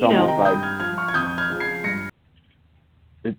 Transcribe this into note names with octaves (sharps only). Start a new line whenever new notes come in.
C3 D#3 D#5 G5
G5 A#5
G2 D#6 G6
F6 G#6
F3 F6 G#6
C#6 F6
G#6
F2 D#6 G6
F6 G#6
C#3 F3
G#6 C7
G2 A#6 C#7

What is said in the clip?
you know- almost like it,